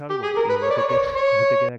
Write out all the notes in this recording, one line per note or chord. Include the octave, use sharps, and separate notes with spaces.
G4
G#4
A#4
B4
C#5
D5
C#5
C#5
C#5